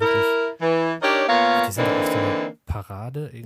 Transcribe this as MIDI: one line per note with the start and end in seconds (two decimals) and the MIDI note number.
0.01 0.49 64
0.01 0.49 70
0.60 0.93 52
1.02 1.23 62
1.02 1.23 63
1.02 1.23 67
1.02 1.23 70
1.02 1.23 73
1.28 1.65 46
1.28 1.65 59
1.28 1.65 70
1.28 1.65 73
1.28 1.65 77
1.77 2.47 50
1.77 2.47 52
1.77 2.47 58
1.77 2.47 60
1.77 2.47 62
1.77 2.47 63